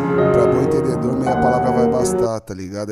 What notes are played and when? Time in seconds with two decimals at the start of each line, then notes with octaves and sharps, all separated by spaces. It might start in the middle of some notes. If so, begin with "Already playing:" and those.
Already playing: F2 C#3
0.17 F#3 D#5
0.54 D#3
0.91 D#2
1.27 D#2 F#5
1.64 A#3
2.00 F#3